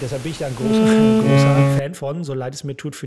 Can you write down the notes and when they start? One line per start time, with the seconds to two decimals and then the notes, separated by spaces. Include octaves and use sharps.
0.62 A3
1.25 C#3